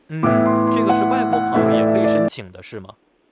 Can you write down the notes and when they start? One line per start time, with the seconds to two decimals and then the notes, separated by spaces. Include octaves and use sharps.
0.23 A2 E3 B3 E4 D6
0.46 C6
0.67 C6
0.89 F#5
1.33 F#5
1.54 A2 E3 A3 E4 E5
1.71 D5
1.88 E5
2.04 D5